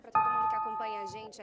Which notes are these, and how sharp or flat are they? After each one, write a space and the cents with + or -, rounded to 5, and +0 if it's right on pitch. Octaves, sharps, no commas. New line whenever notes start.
A5 -15 D#6 +0